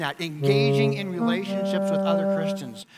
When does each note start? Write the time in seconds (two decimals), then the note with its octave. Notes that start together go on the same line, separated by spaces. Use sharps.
0.39 C#3
1.19 A#3
1.40 G3